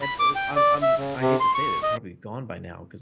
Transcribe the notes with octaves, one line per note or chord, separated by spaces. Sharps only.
B5
D6
G5
D5
E5
C#3
C3
C6
C#6
D#5